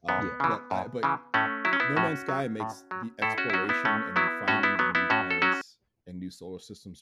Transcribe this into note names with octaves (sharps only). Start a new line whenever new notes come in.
F#2 B3
C#3 E3
F#2
C#3 E3
A2 A3 C#4
F#3 E4
C#4
B3 E4
A2 C#4 F#4
F#3
A2
F#3
A2 E4 A4
C#4 F#4
E4
F#3 C#4 F#4
B3 E4
A2 A3 C#4
F#3 B3 E4
A2 C#4 F#4
B3 E4
F#3 B3
B3 E4
A2 C#4 F#4
A4
F#3 C#4 F#4